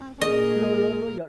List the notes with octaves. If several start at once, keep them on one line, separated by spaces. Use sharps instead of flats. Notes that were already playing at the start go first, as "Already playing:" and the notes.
A#2 G#4 A#4 D#5